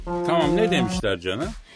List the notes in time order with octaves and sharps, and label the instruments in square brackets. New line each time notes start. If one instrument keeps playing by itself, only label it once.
[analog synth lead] F3
F#3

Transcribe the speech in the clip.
Tamam ne demişler canım?